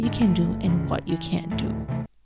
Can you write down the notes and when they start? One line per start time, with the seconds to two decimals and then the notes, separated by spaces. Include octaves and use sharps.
0.03 G#2 D3
0.19 G1 C3 A3
0.66 G1 C#2 C#3
1.09 E3
1.51 D2 A2 E3 A3
1.88 C3 E3 A3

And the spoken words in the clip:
you can do and what you can't do.